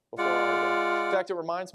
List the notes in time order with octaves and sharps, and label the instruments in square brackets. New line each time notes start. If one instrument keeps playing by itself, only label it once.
[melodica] G#3 D5 F#5 [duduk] F4